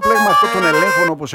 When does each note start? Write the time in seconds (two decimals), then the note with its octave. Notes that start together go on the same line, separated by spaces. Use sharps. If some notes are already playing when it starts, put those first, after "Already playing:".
0.03 C#5
0.15 G#5
0.29 D5
0.43 A#3
0.61 A#4
0.73 C5
0.86 C5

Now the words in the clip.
πλέγμα αυτό των ελέγχων όπως